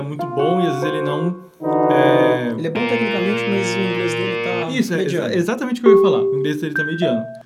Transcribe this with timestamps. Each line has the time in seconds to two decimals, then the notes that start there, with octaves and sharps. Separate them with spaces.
0.19 F4
0.39 F#4
0.82 C5
1.10 C5
1.63 D3 E3 D#4 F#4 B4
2.76 F4 A#4
5.86 G4
6.76 G6
7.02 E5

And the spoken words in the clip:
é muito bom e às vezes ele não. É... Ele é bom tecnicamente, mas o inglês dele tá Isso, é mediano. é exatamente o que eu ia falar. O inglês dele tá mediano.